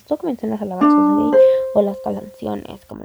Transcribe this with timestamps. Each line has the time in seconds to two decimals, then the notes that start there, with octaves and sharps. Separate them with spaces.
0.81 D4
1.32 C5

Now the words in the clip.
Esto comenzó en las alabanzas, ¿ok? O las canciones, como